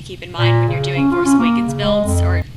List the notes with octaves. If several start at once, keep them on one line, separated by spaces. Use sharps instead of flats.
A#2
C#3
C#4
F4
C#4
A#3
C#3
G#3
F2